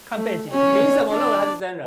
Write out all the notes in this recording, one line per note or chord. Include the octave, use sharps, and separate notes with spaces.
A3
C#4 C#5
D4 D5